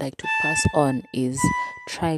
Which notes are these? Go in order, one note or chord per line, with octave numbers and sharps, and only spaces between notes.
A5
B5